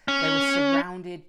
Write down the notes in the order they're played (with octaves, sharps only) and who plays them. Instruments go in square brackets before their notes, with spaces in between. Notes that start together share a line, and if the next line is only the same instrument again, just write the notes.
[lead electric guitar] C#4